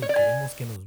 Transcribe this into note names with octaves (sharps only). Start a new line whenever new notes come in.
C#5
D5
G#5